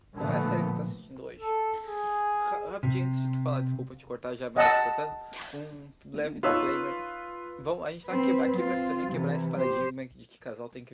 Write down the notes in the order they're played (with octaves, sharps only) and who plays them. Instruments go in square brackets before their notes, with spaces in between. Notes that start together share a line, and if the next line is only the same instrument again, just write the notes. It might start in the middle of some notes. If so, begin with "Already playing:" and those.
[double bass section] A#2 D3 F3 A3 B3
[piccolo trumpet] A4
G#4
[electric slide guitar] C3
[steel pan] D#5 F#5 A5 E6
[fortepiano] B3 D#4 C#5 [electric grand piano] F4 B4 E6
[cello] C4 B4
C4 F4
C3 E3
G4 C5